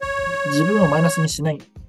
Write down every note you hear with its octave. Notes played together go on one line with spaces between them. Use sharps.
C#5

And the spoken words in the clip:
自分をマイナスにしない